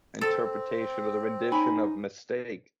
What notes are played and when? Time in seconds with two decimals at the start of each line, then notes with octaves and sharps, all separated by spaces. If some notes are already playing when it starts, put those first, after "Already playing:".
0.21 C4 A4
1.52 C#4 D#4 G#5 B5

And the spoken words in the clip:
interpretation or the rendition of "Mistake"